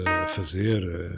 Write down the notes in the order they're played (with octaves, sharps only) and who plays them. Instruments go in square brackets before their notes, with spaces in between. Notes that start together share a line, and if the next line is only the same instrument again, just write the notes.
[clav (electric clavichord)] D#4